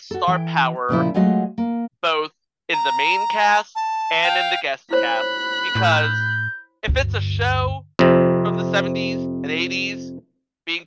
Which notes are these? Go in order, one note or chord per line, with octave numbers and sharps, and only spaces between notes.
F#4 A4
E3 G5
A#2 C#3 F3 E4
F#3 G#3 A3 F4 F#4 D#5
A#3
A#5
A5
F5 G5
E4 C5 C#5 B5 F#6
A2 G6
D2 G2
F2 C3